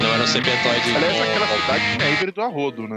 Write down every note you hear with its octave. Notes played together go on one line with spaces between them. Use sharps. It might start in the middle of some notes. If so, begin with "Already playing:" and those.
D#3
F3 A3
E3
E3 G#4
G#2 A#3
D3 G#3